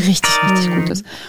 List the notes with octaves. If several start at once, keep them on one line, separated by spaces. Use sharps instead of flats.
D#4 A#4 D5
D#3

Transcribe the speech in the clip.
richtig, richtig gut ist.